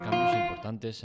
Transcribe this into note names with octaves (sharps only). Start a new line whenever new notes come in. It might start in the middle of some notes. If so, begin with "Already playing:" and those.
Already playing: F2 F3
F4
F4